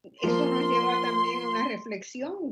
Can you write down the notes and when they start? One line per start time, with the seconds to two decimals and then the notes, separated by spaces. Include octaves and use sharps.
0.24 F3 A#3 C6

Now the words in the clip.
eso nos lleva también a una reflexión.